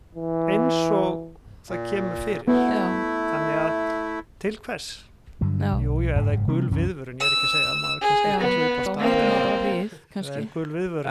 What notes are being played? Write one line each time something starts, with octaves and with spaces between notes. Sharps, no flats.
E3
A#2
A3 B3 E4
G2 D3 F#3
B1
F#1 F2 G#2 C3
C3 G3 B3 C#4
C2 F#2 E3 C#4
E6
G#4
B3
A#3 C4